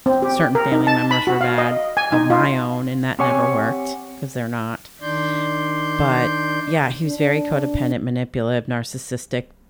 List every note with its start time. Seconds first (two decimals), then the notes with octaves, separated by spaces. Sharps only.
0.06 C4
0.22 G4
0.55 A#4
0.72 D#4
0.87 A5
1.11 B5
1.27 F#4
1.41 F5
1.58 D#5
1.97 G#5
2.12 D#4
2.30 F4
3.19 C4 G4 C#5 F#5 G#5
5.02 D#3 D4 D5 C6 G6
7.05 D4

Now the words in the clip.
Certain family members were bad of my own, and that never worked because they're not. But yeah, he was very codependent, manipulative, narcissistic